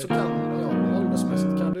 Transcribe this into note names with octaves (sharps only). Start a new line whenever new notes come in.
D#3 A#3 F4 A#4 F5
G#2 F#3 B3 D#4
F#2 D#3 F#3